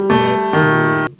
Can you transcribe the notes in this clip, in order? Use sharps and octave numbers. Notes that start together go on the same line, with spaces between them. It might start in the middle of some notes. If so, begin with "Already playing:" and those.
Already playing: G3
A3
D#3